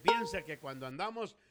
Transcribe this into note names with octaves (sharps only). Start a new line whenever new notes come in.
A#4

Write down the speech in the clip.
piensa que cuando andamos